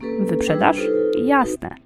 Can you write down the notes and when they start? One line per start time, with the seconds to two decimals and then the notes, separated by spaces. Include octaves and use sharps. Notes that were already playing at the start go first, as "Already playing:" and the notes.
0.01 A#3 C#4 G4 A4 B4
0.47 G3 D4 G#4 B4 E6
0.76 D#4 F4 G4 A4 B4 C5
1.40 D#4 F#4 B4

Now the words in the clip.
Wyprzedaż? Jasne.